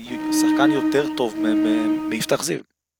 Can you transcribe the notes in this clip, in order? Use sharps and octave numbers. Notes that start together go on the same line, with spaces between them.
D#4
D#4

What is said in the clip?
שחקן יותר טוב מיפתח זיו.